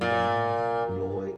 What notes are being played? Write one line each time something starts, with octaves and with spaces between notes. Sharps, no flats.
A#2